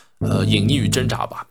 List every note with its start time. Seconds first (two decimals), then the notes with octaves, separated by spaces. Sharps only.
0.21 G#1 A3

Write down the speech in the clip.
呃隐匿与挣扎吧。